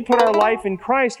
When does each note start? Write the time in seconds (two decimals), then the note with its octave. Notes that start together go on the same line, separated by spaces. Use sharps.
0.12 A#4
0.19 B3
0.27 C4
0.34 E4
0.41 F#4